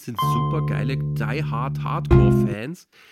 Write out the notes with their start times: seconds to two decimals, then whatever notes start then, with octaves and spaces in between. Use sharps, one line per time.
0.19 D2 C6
2.11 C3 G#3 F4